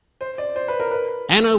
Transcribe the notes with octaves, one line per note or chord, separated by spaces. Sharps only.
C5
D5
C5
B4
A#4
B4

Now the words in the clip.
Anna